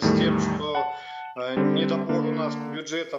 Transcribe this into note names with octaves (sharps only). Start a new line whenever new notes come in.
E2 A2 D#3 G3 A3
F#5 A5
D3 G3 C4
D3 A#3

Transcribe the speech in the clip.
с тем, что э, недобор у нас бюджета